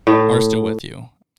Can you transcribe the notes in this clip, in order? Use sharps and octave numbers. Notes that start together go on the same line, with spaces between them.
A2